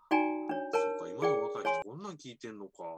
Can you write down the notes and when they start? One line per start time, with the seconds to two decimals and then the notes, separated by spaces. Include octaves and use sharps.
0.11 D#4 F#4 D5 G5 G#5 A#5
0.49 D4 C#5
0.73 A#4 C#5 A5
1.22 G#4 D5 G5
1.65 C#5 G#5 C6